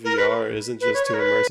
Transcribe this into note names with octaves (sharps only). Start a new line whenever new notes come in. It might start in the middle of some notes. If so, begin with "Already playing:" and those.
A#4
B4
B4
C#5
C#5
A#4
B4